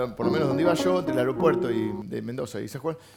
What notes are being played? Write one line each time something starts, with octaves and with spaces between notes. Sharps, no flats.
G#2 F#3 F4
D#4
C#4
D#4
C#4
D#4
A#2 F#3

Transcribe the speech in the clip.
por lo menos donde iba yo, entre el aeropuerto y de Mendoza y San Juan,